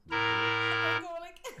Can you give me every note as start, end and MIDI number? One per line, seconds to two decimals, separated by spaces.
0.11 0.97 45
0.11 0.97 64
0.11 0.97 70
0.11 0.97 82